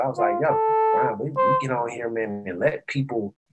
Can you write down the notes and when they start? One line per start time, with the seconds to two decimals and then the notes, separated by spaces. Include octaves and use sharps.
0.18 F4
0.48 A4
1.37 C5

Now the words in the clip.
I was like, yo, Ryan, we, we get on here, man, and let people